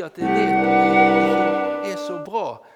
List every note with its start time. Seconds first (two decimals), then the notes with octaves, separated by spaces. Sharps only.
0.21 C2 A3 G4 F#5
0.58 D4 A#4 B4